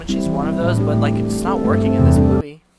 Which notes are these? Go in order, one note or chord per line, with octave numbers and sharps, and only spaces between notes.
G3 C4 E4
E3
G3 C4 E4
A2 A3
D4 G4
A3
D4 G4
A3
C4 A4
G2 A3
C4 A4
E2 C3
G3 D4 A4